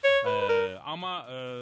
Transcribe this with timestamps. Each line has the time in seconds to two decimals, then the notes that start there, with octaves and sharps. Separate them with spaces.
0.04 C#5
0.26 B4
0.41 B4
0.49 A#4